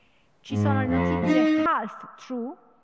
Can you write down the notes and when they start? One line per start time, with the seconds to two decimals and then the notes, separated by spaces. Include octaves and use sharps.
0.51 G#2
0.89 F2
1.25 D#4